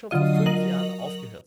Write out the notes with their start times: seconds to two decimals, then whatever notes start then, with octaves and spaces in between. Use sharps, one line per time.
0.11 D3 F#3 F4 D#5
0.46 F#3 A#4 D#5 F#7